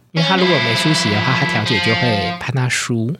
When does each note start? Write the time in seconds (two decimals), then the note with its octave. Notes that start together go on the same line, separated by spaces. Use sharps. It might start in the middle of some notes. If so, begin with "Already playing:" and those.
0.17 C#4
0.38 F3 E4
1.66 F3